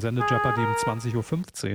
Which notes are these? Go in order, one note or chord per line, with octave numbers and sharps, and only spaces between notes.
G#4
A#4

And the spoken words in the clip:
sendet Jeopardy um 20.15